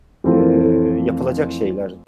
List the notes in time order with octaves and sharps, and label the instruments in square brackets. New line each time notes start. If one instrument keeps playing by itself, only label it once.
[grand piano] F2 E3 A3 C4 F4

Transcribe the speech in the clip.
e, yapılacak şeyler